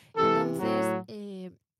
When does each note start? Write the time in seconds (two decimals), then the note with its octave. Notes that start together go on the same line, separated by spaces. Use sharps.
0.17 C3 E3 A4
0.60 A2 F#3